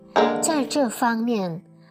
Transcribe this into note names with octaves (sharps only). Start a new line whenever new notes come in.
D3 G#3 A#3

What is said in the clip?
在这方面，